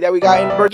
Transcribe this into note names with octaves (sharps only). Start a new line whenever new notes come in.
C3 G3 B3 D5
E5
D5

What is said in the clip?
that we got in Birds